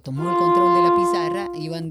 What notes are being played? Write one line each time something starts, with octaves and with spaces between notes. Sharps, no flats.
F4